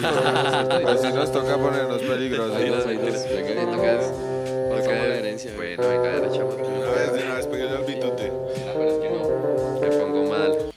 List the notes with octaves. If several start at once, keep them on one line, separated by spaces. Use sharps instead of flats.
C3
B2
C3
C3
B2
C3
C3
D3
F3
F3
G3
C3
C3
B2
D3
C3
C3
B2
B2
C3
D3
C3
C3
B2
C3
C3
D#3
D#3
F3
D#3
C3
D3
C3
D3
D3
D#3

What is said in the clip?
toca- Hay dos. así nos toca ponernos peligrosos. Hay dos, hay dos. Venga, de una vez. Pasamos la herencia. Bueno, venga, a ver, echamos. de una vez, de una vez, pegué al bitute. Era, pero es que no. Me pongo mal.